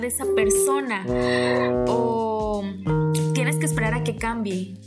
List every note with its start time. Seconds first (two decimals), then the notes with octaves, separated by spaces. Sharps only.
0.24 G4
1.06 B2
2.87 D#3 A#4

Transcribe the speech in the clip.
de esa persona o tienes que esperar a que cambie